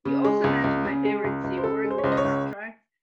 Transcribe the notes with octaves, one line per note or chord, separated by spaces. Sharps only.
C#3
G#3
C#2
C#2
C#3
G#3
C#2
C#2
C5
C#3 A4
G#3
C5
C#5
C#2 C5
D#5
C#5
C#2